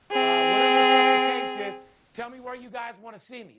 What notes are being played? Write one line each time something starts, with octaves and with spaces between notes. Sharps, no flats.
C4 G#4